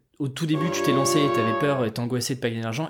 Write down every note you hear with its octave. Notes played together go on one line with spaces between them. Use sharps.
G2 F4 C#5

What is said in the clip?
au tout début, tu t'es lancé, tu avais peur et t'angoissais de pas gagner d'argent.